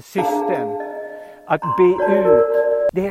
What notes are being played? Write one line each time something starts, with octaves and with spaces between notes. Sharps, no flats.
D4 G#4 F5 A5 A#5
D#5
A#5 C6
F#4 C#5 D5 A5
A#4
D5